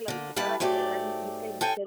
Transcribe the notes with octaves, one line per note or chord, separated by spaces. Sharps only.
D3 A#3
G3 A#3 E4 G4 B4 A5
G#2 F#3 A3 G4 D5
A2 A4 G5 G#5